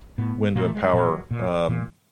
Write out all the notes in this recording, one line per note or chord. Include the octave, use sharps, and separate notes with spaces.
A2 B3
A#2 A#3
A3
G#3
G3
A#2 F#3
A#2
A#2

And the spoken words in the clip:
when to empower um,